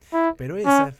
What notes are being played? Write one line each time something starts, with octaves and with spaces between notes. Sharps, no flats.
E4
C#4